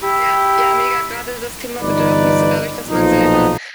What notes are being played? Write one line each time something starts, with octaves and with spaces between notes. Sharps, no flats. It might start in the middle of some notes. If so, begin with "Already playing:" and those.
E4 G4
G1 E3 D#4 B4 D5
B1 A#2 F3 D#4